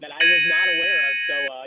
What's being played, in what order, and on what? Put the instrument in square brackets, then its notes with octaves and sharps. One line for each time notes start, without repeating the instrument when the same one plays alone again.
[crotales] G#6 A#6 C#7 D#7 F#7